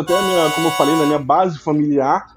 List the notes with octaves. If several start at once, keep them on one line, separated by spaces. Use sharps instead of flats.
B4 C#5 F#5